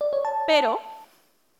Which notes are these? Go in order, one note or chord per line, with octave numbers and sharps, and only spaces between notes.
D5
C#5
A5